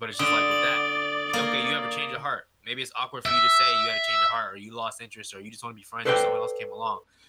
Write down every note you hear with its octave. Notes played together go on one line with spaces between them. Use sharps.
D3 D5 D#6 D7 G7
F#7
A#3
E5
A4 B4 C5 D5 F#5 G5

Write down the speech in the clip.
But it's just like with that, okay, you have a change of heart. Maybe it's awkward for you to say you had a change of heart, or you lost interest, or you just want to be friends, or someone else came along.